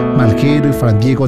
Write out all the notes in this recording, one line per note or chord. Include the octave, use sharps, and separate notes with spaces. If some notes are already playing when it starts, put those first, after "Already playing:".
Already playing: B2 A3
E4
A3